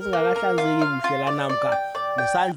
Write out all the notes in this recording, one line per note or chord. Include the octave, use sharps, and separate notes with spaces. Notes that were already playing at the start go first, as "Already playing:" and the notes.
Already playing: A#4
A#3
A#4
F4
F5
F4
D5
D5
G5
D5
G5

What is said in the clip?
zingakahlanzeki kuhle la namkha nesandla